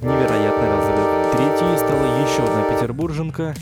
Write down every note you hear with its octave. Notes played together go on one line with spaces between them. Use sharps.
D#4 G4 A4 A#4 D5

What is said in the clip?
Невероятный разрыв. Третьей стала еще одна петербурженка